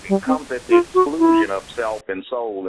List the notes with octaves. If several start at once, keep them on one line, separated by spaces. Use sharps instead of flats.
G3
C4
F4
F#4
E4